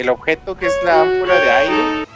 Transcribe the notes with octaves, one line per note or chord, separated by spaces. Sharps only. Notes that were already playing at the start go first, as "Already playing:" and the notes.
C#5
F#4
C#5 G5
D#4 A4